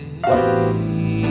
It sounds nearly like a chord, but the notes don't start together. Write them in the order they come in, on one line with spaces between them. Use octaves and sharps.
F5 F#4 C4 B3 G4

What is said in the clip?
Wow.